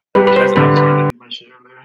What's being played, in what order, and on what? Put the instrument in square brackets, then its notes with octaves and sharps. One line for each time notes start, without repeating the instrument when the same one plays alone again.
[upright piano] G3 [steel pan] B4
[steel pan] B4
C5
[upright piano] D3 [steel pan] B4
[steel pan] B4